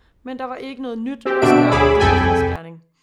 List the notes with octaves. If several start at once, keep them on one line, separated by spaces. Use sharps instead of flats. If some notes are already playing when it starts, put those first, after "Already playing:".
C4 G4
B2 D3 D4 F#4 E5 D7
D2 G#4 C#5 B5 D6 E6
C2 F2 A4 G5 G#5 B5